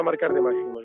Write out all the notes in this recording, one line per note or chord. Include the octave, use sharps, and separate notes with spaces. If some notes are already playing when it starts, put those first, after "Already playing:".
Already playing: A4
F#4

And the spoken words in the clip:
a marcar de máximos.